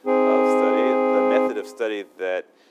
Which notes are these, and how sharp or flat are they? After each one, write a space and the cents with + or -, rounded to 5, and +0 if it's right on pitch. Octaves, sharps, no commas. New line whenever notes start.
C4 -5 D#4 +20 G#4 +0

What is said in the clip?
of study. The method of study that